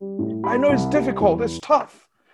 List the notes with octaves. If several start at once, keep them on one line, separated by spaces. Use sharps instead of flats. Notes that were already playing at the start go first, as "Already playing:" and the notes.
Already playing: G3
A2
G3 B5
C2
G3
E2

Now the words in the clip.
I know it's difficult, it's tough,